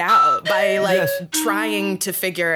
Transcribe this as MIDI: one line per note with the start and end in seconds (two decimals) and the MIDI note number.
0.08 0.35 88
0.46 0.85 75
0.88 1.16 73
1.33 1.91 63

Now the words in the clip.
out by like Yes. trying to figure